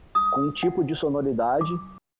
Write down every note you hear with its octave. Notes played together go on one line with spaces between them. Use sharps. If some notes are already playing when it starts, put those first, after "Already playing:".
D#6
F#5
D6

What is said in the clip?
com um tipo de sonoridade